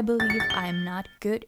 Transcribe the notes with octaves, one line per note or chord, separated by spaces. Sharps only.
A6
C#7
A6
G7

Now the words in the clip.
believe I am not good